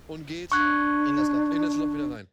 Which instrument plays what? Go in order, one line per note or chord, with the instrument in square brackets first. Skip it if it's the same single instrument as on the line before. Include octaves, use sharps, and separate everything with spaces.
[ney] D4 [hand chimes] C#6 F#6 G#6